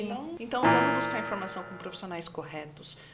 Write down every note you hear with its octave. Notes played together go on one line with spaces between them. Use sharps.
A#2 E3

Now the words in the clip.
Então, então vamos buscar informação com profissionais corretos,